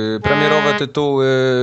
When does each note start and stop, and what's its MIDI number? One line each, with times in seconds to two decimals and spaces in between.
0.23 0.77 56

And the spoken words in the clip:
y, premierowe tytuły